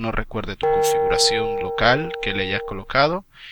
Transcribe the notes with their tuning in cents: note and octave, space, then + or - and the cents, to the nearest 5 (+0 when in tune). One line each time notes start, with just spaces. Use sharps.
A#4 +0 G5 +0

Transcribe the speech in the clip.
no recuerde tu configuración local que le hayas colocado